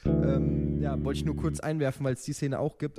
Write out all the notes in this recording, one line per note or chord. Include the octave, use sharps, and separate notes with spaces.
D2 E3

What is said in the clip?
ähm, ja, wollte ich nur kurz einwerfen, weil es die Szene auch gibt.